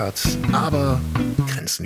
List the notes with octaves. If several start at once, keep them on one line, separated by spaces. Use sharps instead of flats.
G1 E3 B3
A#2 F#3 A3 A#3
F#2 F#3
D#2
A1 A#2 B3 D4
C3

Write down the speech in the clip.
hat, aber Grenzen